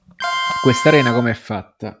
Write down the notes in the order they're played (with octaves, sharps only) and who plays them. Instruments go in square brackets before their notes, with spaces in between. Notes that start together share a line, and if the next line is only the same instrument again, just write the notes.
[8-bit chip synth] F5 C6 G6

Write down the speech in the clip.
Questa arena come è fatta?